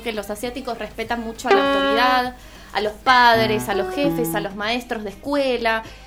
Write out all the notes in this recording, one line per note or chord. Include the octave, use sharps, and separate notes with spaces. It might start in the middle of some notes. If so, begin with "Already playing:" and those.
C#4 G4
C7
B2
F#4
E3